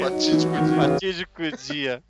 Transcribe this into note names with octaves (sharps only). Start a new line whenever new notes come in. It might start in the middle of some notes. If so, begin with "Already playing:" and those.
Already playing: F#3
D#4
E3 F#4
F#4
D#3
E3
C#3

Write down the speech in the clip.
Fatídico dia. Fatídico dia.